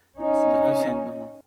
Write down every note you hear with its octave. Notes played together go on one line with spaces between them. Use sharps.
C#4 D#4